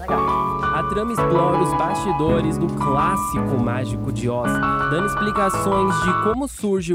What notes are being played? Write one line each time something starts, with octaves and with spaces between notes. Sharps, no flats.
C#3 F#3 A3 C#4 G#4 D6
C#6
B5 D6
D6 F#6
D3 A3 C#4 E4 B4 C#6 E6
B5 D6
G#5 B5
G#5 B5
G#5 B5
G#5 B5
C#2 B2 G#3 D4 F#4
B5 D6
B5 D6
A2 G#3 B3 D4
C#3 G#3 C#4 D6 F#6
F#6
C#6 E6
D6 F#6
D6 F#6
D6 F#6
C#6 E6
A2 E3 G#3 C#6 E6
B5 D6
D6 F#6
F#6
C#6 E6